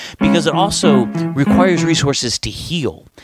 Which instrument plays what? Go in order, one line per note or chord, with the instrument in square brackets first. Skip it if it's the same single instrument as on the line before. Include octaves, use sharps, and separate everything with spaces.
[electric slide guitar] G#3 C#4
E3
G#3 C#4
E3
G#3 C4
E3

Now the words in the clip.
because it also requires resources to heal.